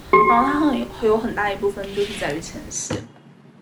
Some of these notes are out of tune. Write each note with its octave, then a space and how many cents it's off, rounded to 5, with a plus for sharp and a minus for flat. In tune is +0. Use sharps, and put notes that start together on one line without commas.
G4 -45